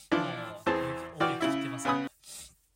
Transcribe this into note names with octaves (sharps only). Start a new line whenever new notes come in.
E3 F3 D4 E4
E2 E3 C4 G#4 A5
E3 F#4 D5 G5 F6
C#3 E4 E5
C#3 B3 G#5 B5 D#6